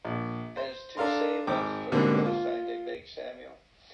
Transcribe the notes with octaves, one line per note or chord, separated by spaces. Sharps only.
A#1
C5
D4 A4 F5 A#5 C6
G#1 G5 D6
G#2 B2 D3 G3 A#3 C4
F4